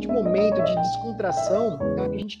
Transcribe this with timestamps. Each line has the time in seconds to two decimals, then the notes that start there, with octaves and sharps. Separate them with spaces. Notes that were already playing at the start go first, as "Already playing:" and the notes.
Already playing: A#1 A#2 G#3
0.09 E5
0.26 D#5
0.38 D#5
0.52 C#5
0.59 E5
0.64 D#5
0.77 G5
1.29 G5
1.37 E5
1.46 D#5
1.54 E5
1.80 E2 C#3 G#3 B3 C#5
1.97 B4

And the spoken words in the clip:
de momento de descontração é o que a gente